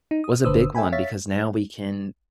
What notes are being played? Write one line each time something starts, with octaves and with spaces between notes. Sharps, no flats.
D#4
D#6
G1 D3 B4 C5 D#6 E6
A4 E5 G5 G#5 B5
C#5 E5 F5 A6 B6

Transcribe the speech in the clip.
was a big one because now we can,